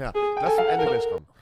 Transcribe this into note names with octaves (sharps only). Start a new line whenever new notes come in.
G#4
G5
A4 G#5
F5
F#5
A#4